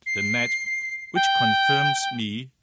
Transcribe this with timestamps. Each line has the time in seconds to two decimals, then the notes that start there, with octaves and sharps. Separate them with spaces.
0.06 C7
1.15 G5